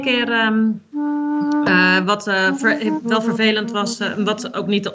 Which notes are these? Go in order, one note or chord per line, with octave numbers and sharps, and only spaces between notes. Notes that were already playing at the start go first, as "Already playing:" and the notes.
Already playing: C#4
D4
C#4
C#4
D4
D#4
A#3
A#3
A3
A#3
A#3
A#3
B3
B3
B3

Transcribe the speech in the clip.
keer... Um, uh, wat uh, ver, wel vervelend was, uh, wat ook niet